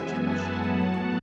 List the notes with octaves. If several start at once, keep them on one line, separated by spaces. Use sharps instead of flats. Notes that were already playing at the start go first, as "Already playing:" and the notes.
Already playing: F#2 E3 G#3 B3 E5 G#5
F#5 A5
A2 F#3 B3